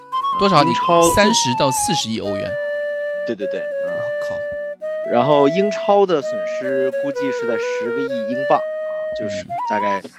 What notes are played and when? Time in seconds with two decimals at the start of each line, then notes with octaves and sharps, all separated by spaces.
0.13 C6
0.23 C#6
0.33 C6
0.60 B5
0.83 C6
1.07 B5
1.30 A#5
1.53 A5
1.77 G#5
2.24 D#5
2.48 D5
3.41 C#5
3.56 D5
3.72 C#5
3.88 D5
4.81 D#5
5.04 E5
6.22 D#5
6.63 D5
6.69 C#5
6.92 C#5
7.15 B4
7.39 A#4
7.63 B4
7.86 A#4
8.09 C#5
8.32 D5
8.56 D#5
9.49 F5
9.59 B5
9.66 A#5
9.80 B5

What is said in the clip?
多少？英超三十到四十亿欧元，对对对，我靠！然后英超的损失估计是在十个亿英镑啊，就是大概